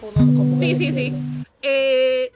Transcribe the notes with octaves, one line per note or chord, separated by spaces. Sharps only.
D3 B3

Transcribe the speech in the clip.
uno como que. Sí, sí, sí. Eh,